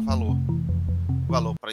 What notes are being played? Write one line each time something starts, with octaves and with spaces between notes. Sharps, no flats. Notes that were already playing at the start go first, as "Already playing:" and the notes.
Already playing: A3
F2
C3
E3
F2
F2
C3
E3